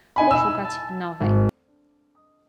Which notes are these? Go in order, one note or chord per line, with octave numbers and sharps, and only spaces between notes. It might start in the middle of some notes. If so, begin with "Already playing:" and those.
D#4 G#5 B5
E6
A5
G#1